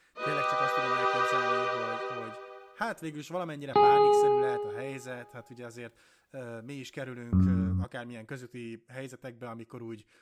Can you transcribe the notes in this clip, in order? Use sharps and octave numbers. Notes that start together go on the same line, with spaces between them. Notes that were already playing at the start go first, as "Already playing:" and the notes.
G4 B4 D#5
G#4
F#2